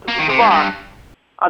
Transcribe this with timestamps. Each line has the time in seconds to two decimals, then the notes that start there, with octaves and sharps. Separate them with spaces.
0.08 A#3
0.19 D#3
0.29 C3
0.40 G#2
0.51 G2